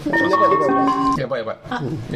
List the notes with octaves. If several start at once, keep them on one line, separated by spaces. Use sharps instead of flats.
E4
C#6
G4
C#4
C6